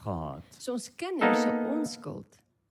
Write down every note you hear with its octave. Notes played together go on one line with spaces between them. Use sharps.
A#3 B3 D#4 A4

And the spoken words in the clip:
Gehad. So ons kinders se onskuld